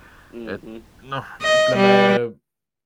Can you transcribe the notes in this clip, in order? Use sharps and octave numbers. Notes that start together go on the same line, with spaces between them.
D#5
G3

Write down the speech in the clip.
mm. -hmm. et noh, ütleme